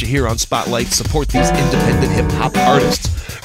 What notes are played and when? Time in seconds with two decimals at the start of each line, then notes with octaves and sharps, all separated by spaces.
1.34 E3 F3 F4 D5 E5 F#5
1.73 D3 D#3 F#3 A3
2.54 C3 G3 G#3 B3 D5 F#5
2.73 D3 D#3 F#3 B3